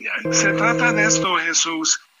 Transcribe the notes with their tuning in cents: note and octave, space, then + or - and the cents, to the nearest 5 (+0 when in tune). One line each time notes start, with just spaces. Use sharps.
E3 -45 C5 +0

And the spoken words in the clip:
se trata de esto, Jesús,